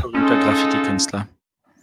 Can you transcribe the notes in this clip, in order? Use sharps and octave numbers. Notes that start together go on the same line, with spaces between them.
G#3 C#4 D#4 F4 A4